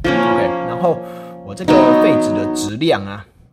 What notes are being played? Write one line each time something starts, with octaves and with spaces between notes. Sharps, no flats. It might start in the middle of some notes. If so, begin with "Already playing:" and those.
F3 A#3 C#4
F#3 B3 D#4